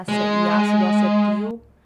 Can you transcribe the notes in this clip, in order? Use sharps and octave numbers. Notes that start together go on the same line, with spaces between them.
G#3